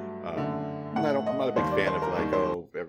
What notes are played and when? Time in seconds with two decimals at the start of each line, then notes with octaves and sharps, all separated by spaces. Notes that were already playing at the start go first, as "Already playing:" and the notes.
Already playing: G2 F#3 A3
0.35 F#2 D3 A3
0.96 A2 A3 F#5
1.26 D#5
1.56 D#2 D#3 G3 A#3 C5
1.71 D5
1.87 C5
2.02 A#4
2.16 D#2 D#3 G3
2.33 C5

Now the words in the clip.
um, I don't. I'm not a big fan of like, oh,